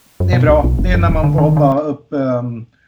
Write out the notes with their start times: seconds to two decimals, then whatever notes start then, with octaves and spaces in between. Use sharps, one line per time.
0.20 F#2
0.33 B2
0.49 C2
0.64 B1
0.79 F#1
0.94 F#2
1.09 D1
1.24 D3
1.38 D#3
1.57 D3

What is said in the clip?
det är bra. Det är när man får hoppa upp ehm, um,